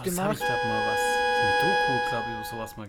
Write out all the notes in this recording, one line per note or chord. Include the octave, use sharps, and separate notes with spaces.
B4 G#5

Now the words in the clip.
Oh, das habe ich, gemacht. glaube mal was. Das ist eine Doku, glaube ich, über sowas mal